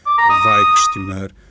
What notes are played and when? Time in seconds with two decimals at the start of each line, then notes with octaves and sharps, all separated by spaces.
0.06 D6
0.18 A#5
0.30 D#6